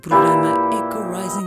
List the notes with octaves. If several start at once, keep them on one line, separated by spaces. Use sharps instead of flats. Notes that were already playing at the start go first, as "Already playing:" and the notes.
A#2 E3 E4 G4